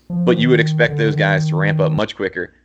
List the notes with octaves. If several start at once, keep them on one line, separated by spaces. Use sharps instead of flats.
F3
D#3
D3
D#3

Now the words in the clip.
but you would expect those guys to ramp up much quicker.